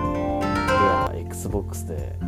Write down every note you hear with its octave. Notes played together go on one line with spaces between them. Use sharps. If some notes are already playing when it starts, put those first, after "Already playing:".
Already playing: D4 C5 D5
G3
G3 A4
A#4
C4 C5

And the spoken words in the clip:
レアな XBOX で